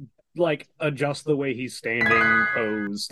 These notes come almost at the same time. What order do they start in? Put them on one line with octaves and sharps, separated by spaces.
B6 G#6 D#6 C7 F#6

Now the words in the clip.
like adjust the way he's standing, pose,